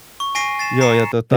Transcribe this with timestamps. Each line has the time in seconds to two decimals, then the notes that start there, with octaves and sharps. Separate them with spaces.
0.20 C#6
0.35 G#5 C#6 A#6 C7 D#7
0.59 A6 C7 E7
0.81 A#5 C7 C#7 E7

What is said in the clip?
Joo, ja tota...